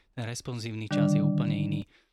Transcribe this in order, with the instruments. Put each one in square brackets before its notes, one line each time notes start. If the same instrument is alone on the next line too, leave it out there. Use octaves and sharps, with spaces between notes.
[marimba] D3 D#3 G3 D4 D5